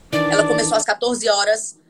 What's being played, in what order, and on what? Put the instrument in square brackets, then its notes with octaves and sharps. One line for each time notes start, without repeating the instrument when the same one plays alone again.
[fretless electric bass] D#3 E3 [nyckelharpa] D4 [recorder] D5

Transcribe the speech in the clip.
Ela começou às 14 horas.